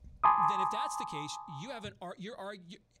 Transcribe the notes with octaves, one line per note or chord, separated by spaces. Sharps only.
G#5 A5 B5 C6 D6 D#6